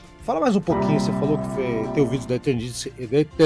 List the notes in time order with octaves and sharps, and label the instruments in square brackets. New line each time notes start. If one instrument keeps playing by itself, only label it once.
[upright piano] A#1 C3 G3 A#5 B5